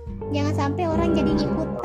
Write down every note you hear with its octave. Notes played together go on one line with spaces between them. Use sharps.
G1
C#2 G3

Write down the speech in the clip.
Jangan sampai orang jadi ngikut